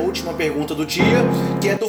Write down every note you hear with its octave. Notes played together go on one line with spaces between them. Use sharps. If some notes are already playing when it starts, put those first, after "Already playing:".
Already playing: D#2 D#3 G#3 C4 D#4
F#1 F#2 F3 G#3 C4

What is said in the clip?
última pergunta do dia, que é do